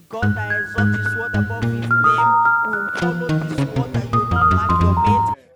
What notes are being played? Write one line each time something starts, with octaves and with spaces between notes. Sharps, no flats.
G#2 F#6
G#6
G#2 F#6
F#6
G#2
A#2
F6
D#6
A#5
F6
F#6
F3
D#3
C#3
C3
A#2
A#2 D#6
F2
F6
D#6
F#2
F2 C6
F2
F#2
A#5
G#2